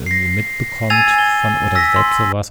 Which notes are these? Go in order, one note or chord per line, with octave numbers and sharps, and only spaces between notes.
A#6 C7
G#5 E6 G#6 A6 D#7 F7
G7
E6 A#6 B6
C6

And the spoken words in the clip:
irgendwie mitbekommt von oder selbst sowas